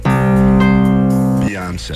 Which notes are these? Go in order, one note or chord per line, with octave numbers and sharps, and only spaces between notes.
C2
C5